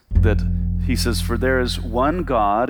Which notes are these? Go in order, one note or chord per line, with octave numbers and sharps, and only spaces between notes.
F#1 F2